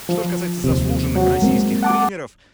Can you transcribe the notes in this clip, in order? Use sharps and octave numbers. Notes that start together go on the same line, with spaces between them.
F3
D#2 C3
F#3 F#4
G#3 A#3 C4
F#5 A5 D6